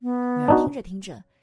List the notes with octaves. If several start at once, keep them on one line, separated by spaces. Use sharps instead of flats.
B3
D4 D#4 F#4